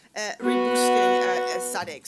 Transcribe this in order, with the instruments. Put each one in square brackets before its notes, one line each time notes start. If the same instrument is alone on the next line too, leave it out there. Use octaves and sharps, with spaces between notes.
[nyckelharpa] B3 F#4